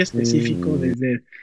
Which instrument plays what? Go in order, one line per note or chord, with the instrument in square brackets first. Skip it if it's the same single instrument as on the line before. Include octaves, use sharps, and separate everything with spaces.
[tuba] A#2
F2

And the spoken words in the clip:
específico desde